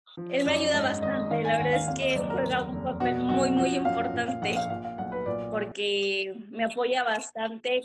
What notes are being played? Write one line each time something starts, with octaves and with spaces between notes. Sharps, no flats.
F3
F#2 D5
G#2 D#5
G#1 D#5
D#3 F5
G#5
D#2 F#5
F5
F2 F5
D#5
F#1 D5
A#4
D#2
F1
B2 F#4
B1 F#4
F3 F#4
F#2 F5
A#2
F5
A#1 F#5
F5
A#2 F5
F5
B1 F#5
B4
A#2 D5